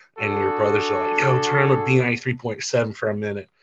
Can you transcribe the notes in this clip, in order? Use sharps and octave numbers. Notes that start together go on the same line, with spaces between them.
D4 F#4 G#4 A4